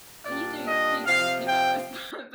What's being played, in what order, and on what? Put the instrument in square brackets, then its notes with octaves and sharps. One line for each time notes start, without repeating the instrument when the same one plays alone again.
[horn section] A#2 G3 D4 D5
D#5
C3 F3 C4 F5
G5